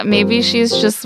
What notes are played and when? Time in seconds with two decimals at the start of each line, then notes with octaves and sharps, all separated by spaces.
0.10 G2 F3 C4 G4 A#4
0.70 F3 C4 G4 A#4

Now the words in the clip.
maybe she's just